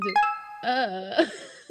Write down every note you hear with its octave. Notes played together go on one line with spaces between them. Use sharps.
D#6
C7
G#5
E6